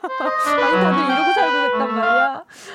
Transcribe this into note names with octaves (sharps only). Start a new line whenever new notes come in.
C5
D#5
D4
B4
F#3
C#4
G5
B4
A3
A3
F5